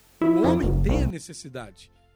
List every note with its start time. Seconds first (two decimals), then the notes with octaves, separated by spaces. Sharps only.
0.22 E4
0.44 F2
0.63 F#1
0.89 C2